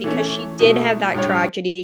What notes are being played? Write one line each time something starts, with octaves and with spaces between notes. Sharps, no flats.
E3 A3 C#4
B2 A3 E4
A2 G3 D4 G4 C#5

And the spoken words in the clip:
because she did have that tragedy.